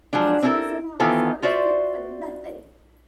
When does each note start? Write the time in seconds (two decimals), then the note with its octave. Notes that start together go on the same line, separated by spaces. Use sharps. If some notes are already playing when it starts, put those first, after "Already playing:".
0.13 F3 F#3 G#3 D4
0.42 C4 D4 E4 G4 A4 A#4
1.00 D#3 E3 B3 F4 A4 C5
1.42 F4 F#4 C5 D5 E5